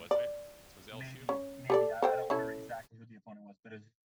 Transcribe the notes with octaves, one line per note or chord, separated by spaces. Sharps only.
D5
C#4
G4 A4 D5
A4 C5 G5
C#4 E4 A4